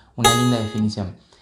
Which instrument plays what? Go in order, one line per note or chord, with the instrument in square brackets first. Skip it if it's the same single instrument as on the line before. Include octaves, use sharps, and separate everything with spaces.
[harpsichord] G#4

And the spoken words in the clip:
una linda definición.